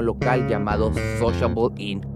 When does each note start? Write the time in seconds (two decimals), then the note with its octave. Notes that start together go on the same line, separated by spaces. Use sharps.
0.21 C#3
0.70 D#2
0.96 A2
1.28 F2